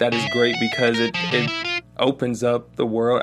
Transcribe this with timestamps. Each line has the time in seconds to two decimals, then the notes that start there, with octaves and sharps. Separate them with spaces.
0.12 C#3
0.27 E5
0.54 F#5
0.73 E5
0.94 A#4
1.14 F3
1.31 D3
1.47 E4
1.64 F4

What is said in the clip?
that is great because it it opens up the world.